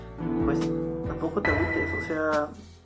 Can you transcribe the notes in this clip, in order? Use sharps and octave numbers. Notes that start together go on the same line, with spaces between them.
D3 E3 B3
B6